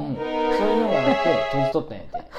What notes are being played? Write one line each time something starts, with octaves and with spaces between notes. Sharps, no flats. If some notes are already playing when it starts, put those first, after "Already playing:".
B3 D#4 A#4
G#4 C#5 E5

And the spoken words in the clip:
うんそういうのがあって閉じとったんやって。